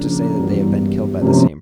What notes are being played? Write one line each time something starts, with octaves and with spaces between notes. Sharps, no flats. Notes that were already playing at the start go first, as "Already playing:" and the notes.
Already playing: C#3 F3 A#3 D4
G2 E3 G3 B3
C3 F3 A#3 C#4